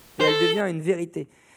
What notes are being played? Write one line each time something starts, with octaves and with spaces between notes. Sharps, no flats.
C5
A4